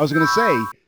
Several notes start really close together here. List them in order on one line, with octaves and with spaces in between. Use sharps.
G6 E6 B5 C#6